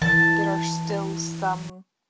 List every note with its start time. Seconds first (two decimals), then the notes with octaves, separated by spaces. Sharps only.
0.02 E3 A5